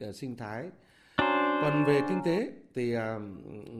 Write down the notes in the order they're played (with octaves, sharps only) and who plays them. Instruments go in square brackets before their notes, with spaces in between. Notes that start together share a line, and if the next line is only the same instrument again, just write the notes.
[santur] F#3 C#4 [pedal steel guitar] D4 C5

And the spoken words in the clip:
à, sinh thái còn về kinh tế thì à,